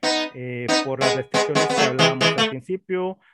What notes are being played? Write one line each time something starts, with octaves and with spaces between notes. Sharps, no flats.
B3 D#4
B3 D#4
G#3 B3
G#3 B3
G#3 B3
B3
F#3 A3
E3 G#3
E3 G#3
A3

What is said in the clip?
eh, por las restricciones que hablábamos al principio